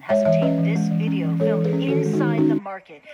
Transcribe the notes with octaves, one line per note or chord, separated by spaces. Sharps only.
G#3 C#5 E5
E3 C#5 E5
C#4 B4 D#5
E3
G#3
E3
C#4
E3
G#3 A4 C#5
E3
G#4 B4
C#4
D#3 F#4 A4
G#3
D#4 F#4
D#3
C#4 D#4 F#4